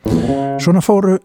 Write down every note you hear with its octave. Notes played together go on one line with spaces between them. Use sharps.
A2
E2
A2
A#2
C#3